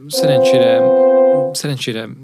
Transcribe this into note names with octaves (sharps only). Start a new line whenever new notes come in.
B3 C4 F4 C5